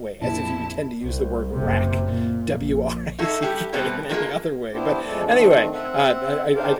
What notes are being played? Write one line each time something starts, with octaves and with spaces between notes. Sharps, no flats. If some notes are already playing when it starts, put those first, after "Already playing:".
A#1 F2 C3 A#3 E4 A5
C2
F#1 C3
A#2
A#1
D#4 E4 F#4 A4
G3 F#4 G4
B2 E3 G3 A3 B3 C4
G#3 A#3 D4 F4 G4 A#4
B3 D4 E4 G4 C5
F2 F3 G#3 A3 A4 D5
D#3 A3 C4 D4
C4 E5 F#5
D4 D#4 G4 A#4 C5 F5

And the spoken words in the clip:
way, as if you tend to use the word wrack W R A C K in any other way. But anyway, uh, I, I,